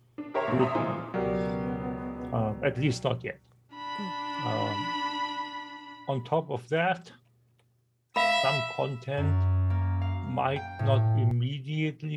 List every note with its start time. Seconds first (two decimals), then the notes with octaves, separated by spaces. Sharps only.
0.18 D4
0.34 G4 A#4 C#5 E5 A#5 C6
0.47 A#1 F2
0.60 E5 A#5 C6 D#6
0.75 A#2 E3 C4 D#4 F4 G#4
1.14 C#2 B2 F#3 B3 G4 A#4 D5
3.74 D4 B5
8.16 E5 F5 B5
9.17 F#2
9.70 A#3
10.01 F5
10.56 G5
10.79 A2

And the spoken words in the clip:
grouping. Um, at least not yet. Um, on top of that, some content might not immediately